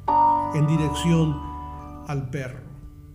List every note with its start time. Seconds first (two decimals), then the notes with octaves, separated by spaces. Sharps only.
0.08 B3 D4 A#5 D6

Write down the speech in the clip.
en dirección al perro